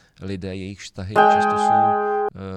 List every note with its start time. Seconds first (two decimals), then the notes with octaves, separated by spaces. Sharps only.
1.15 G#3 G5